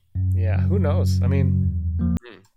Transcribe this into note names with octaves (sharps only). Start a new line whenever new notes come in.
F#2
C#3 F#3
F#2
C#3 F#3
E2
F3 A#3